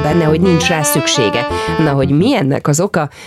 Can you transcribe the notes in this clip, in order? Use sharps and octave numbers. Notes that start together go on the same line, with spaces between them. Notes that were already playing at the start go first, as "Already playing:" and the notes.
Already playing: A3
F2 F3
F2 F3
B3
C4
D4
E4
D4
D4
F2 F3 A3
E2 E3
D2 D3
F2 F3
G#2 G#3